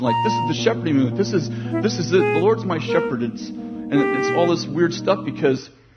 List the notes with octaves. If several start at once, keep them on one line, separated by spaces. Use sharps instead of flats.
A#2 A#5
A#2
B3
A#2
A#2
A#2
A#2
G#3
A#2
B3
E4
B3
B3
G#3 G#4
A#2
G#3
B3
A#3 A#4
D#4
G3
D#4
A#3
D#4
A#3 G4
D#4
B2
G3
G3
G3
D#4